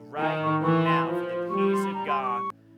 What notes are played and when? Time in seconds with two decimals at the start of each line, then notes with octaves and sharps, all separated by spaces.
0.19 D#3 G#5
0.42 C#6
0.63 E3 C#6
0.86 C6
1.07 F3
1.50 G3 C#6
1.73 C6
1.83 B5
1.94 A#5
2.08 C6
2.22 D6
2.27 C#6